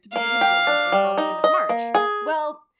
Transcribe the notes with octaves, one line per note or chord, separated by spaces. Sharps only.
A#3 F5
G4
D4
G3
D#4
D#5
A#3
G#4